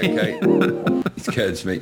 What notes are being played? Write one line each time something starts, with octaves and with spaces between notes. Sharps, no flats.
A#3 D#4 A#4
D#3 G3 C#4 F4 A#4
G#3 C4 F4 G#4 C5